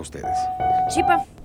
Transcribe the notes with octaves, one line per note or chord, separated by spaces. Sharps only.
F#5
F#5
F#5
G5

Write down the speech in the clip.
ustedes. Sí, pa.